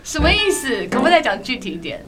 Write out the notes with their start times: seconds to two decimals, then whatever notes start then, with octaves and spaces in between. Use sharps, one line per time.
0.19 C2 F2 E3 B3 G#5
0.37 A5 D6
0.92 G#3 A#3 C4 F#4 A#4 C#5